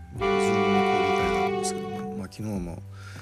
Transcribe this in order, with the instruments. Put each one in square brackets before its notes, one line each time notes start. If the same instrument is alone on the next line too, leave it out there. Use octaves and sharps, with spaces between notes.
[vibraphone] G3 A4 [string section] F#4 [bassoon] G4 [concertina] F5 B5 D6